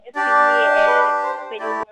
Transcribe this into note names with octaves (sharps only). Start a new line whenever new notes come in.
D4 G4 D5
B4
C5
A3 E4 G4 D5